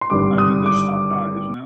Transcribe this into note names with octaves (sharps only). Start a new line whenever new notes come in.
C6
G#1 G2 D3 G3 D4 D6
D#6
D6